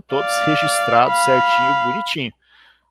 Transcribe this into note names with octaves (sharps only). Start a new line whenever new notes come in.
D5 F5
F5 B5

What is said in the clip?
todos registrados certinho, bonitinho.